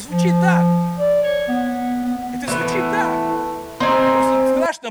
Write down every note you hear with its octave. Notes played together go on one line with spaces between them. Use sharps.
F3
D5
C#5
B3
B3
E3 A3 B3
C4 D#4 G#5